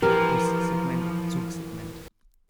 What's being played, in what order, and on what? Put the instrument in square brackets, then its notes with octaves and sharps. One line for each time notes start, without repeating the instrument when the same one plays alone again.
[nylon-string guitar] E3 G4 [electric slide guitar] F3 [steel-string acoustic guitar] A#4